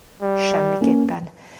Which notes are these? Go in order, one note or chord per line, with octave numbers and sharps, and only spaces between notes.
G3
A#3 C#4